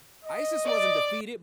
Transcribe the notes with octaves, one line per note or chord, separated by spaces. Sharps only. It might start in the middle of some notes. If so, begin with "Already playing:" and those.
D#5
D5